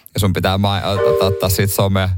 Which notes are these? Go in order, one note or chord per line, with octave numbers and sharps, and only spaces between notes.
G4 A#4 D5 C6